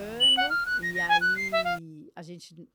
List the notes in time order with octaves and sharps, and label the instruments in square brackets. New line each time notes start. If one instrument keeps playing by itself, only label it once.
[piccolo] F#7
F#5
F6
F#6
A#6
A#6
G#5
F#6
C7
E5
F5